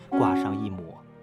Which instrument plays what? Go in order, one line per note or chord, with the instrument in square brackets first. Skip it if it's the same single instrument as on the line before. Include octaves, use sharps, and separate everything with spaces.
[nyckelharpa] C#4 [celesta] F#4 F#5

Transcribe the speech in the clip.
挂上一抹